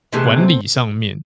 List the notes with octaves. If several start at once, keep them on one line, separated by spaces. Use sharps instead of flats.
C3 E3 G#3 A3
B3
C4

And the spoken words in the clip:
管理上面，